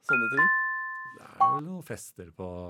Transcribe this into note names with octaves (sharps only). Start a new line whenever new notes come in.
F6 D#7
C6 A6
G5 C#6